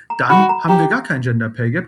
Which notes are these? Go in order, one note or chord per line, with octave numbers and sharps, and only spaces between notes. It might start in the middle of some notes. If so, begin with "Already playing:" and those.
A#5
F#4 B5
A#5
G4 A#5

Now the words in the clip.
dann haben wir gar kein Gender Pay Gap.